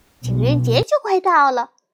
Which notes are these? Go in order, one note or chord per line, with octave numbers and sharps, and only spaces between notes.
B1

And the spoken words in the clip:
情人节就快到了，